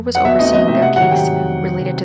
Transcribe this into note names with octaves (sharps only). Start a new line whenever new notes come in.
F#5
B2 E5
A3 C4 D#4 D#5
B2 D#5
A3 C4 D#4 E5
C3 F#5
D#3 F#3 F#5
C3 G5